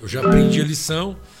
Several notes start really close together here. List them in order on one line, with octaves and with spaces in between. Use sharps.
G4 F3 B3 G#3 A4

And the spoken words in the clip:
eu já aprendi a lição,